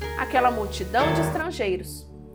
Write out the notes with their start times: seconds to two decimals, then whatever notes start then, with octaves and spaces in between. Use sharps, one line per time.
0.01 G#4 A#4
0.35 F#4 B4 D#5
0.99 E1 D#3 F#3 E4 A4 C#5 D5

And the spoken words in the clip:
aquela multidão de estrangeiros.